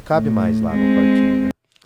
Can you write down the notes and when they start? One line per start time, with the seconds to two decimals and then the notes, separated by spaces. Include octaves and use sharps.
0.12 A2
0.70 G#3 C4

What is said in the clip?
cabe mais lá no quartinho, né?